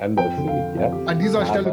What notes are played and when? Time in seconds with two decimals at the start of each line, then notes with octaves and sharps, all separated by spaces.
0.17 F2 G5
0.37 D3
0.48 F5
0.57 D3
0.77 F2 F5
0.93 G4
0.97 F2
1.07 G4
1.18 D3 A4
1.37 F2